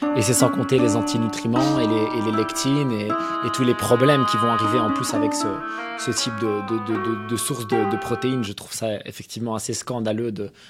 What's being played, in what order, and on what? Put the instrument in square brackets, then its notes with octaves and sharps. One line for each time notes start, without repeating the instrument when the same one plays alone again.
[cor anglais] F#3 [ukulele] D4
[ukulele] C#4
D4
[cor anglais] G3 [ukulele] D#4
[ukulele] E4
[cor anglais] G#3 [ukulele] E4
[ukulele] D#4
C#4
D#4
D4
[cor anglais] G#3 [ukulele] E4
[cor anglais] A3
A#3
A3
C#4
C4
B3
A#3
[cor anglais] A3 [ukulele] F#4
[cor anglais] A#3 [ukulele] G4
[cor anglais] A3
G#3
A3